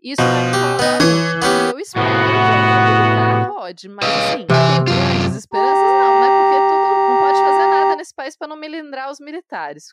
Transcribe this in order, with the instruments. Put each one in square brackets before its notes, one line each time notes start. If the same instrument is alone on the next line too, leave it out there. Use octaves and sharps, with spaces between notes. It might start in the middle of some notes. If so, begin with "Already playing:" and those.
[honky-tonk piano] B2 [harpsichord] F3
[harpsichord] G4
B3 D#4
[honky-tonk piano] E3 [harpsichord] C#5 D#6
[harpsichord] B3 C#4 G4
[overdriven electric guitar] A2 C3 [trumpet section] B3 F#4
[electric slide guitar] B4 D#5 F5
[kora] C3 [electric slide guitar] E3 G#5
[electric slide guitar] F#2 F4
[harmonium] G4 A#5